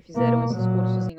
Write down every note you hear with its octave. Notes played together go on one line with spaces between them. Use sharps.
B2 A#3
A#2 F#3